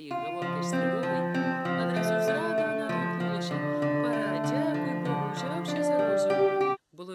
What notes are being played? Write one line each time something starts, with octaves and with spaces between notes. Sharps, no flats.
F4
F3
C4
F3
C4
F3
A3
A3
A3
F3
F3
D3
D3
A3
D3
F3
D3
F3
D4
G3
G4
G4